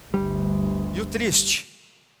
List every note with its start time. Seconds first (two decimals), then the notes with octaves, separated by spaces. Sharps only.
0.14 G1 D2 G3